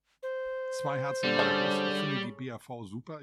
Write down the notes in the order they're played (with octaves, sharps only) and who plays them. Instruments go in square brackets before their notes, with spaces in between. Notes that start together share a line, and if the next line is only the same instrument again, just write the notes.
[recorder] C5
[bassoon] D3 [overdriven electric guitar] G3
[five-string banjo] C#4 G#4 A4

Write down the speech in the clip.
zwei Herzen in meiner Brust. Ich finde die BAV super.